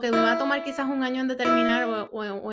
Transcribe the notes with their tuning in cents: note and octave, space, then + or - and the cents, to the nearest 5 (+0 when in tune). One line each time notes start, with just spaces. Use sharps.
E4 +5
E4 +0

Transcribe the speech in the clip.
que me va a tomar quizás un año en determinar o,